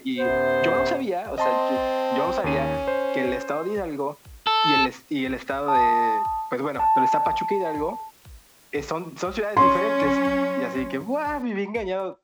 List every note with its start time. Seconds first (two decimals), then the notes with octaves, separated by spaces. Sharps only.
0.18 F#2 C3 B3 C5
1.38 C4 D#5 A5 C6
2.44 D#2 C#4 D#7
2.87 C5
4.47 A4
5.66 A5 D#6
6.79 A5
9.57 F#3 C#4 C6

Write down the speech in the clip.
Y yo no sabía, o sea, yo, no sabía que el estado de Hidalgo y el, y el estado de, pues bueno, donde está Pachuca Hidalgo, eh, son, son ciudades diferentes. Y así que, ¡guau! Viví engañado.